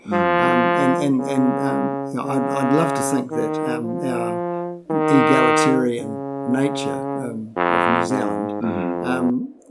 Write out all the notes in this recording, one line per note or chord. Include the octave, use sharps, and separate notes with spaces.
F3
C#3
C#3
D#3
F3
D#3
C#3
F2
G#2
F2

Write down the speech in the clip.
Mm. Um, and and, and um, you know, I'd, I'd love to think that um, our egalitarian nature um, of New Zealand mm-hmm. Um,